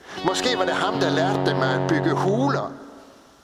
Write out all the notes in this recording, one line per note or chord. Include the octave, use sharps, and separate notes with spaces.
F#2 F#4
C#3